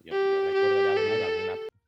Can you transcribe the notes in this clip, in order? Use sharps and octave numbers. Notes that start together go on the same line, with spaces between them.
G4
G4
A4